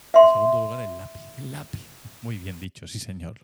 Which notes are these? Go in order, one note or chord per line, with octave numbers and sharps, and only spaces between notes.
E5 C6